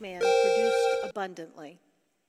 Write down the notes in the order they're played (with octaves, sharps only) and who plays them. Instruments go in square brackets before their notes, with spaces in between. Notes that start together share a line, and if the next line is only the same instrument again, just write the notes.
[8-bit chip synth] A#4 C5 G5